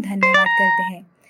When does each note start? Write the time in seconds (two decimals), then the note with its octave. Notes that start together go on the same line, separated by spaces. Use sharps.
0.23 C5
0.34 D5
0.46 A#5